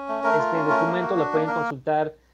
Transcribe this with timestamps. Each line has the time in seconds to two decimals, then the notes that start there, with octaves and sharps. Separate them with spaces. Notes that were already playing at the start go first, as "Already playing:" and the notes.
Already playing: C#4
0.09 A3
0.23 A3 A#4
0.39 F4
0.54 C#4
0.70 A3
0.86 A#3
1.01 F#4
1.17 D4
1.33 A#3
1.47 A#3 A#4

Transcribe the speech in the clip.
este documento lo pueden consultar